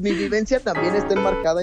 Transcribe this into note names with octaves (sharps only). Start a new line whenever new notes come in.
A1 F#3 C#4 D#4 G#4 B6
F#2 A4 B4